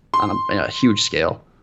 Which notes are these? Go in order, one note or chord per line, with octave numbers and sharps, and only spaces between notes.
C6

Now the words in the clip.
on a, a huge scale.